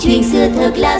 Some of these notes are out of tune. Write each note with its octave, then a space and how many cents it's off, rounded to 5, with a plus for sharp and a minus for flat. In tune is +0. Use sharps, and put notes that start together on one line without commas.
A#3 +5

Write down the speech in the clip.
chuyện xưa thật là